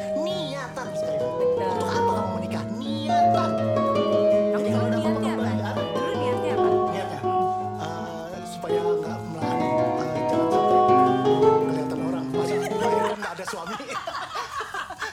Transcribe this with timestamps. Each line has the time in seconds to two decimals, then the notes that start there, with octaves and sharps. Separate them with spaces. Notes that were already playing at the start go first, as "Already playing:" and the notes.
Already playing: G3 D#5
0.30 D#3
0.67 G3
0.85 D#5
1.02 E3 D#5
1.20 B4
1.39 G2 C5
1.57 A#4
1.71 A#4
1.75 G2 A4
1.94 A#4
2.12 A2 E5
2.49 A2
2.85 A2
3.09 F5
3.21 A2
3.34 E5
3.58 A2 D#5
3.76 C#5
3.95 G#3 D5
4.12 D#5
4.32 G#3
4.67 A2
5.04 A3
5.40 G#2
5.77 E3 D5
5.95 C5
6.14 G#2 B4
6.32 G4
6.50 G#3 G4
6.57 F#4
6.64 F4
6.71 F#4
6.87 G#2 G4
7.23 G#2 F#4
7.60 G#2
7.96 A3
8.33 F3
8.69 F3 G#4
9.06 A2
9.41 B2 D4
9.60 D#4
9.78 B2 F4
9.97 D#4
10.15 B2 D#4
10.33 E4
10.51 G#3 F#4
10.71 F#4
10.88 C3 F#4
11.06 G4
11.25 D#3 G#4
11.42 A4
11.61 C3
11.98 C3
12.34 F3 G#4
12.70 G#3 A4
12.81 A#4
12.92 A4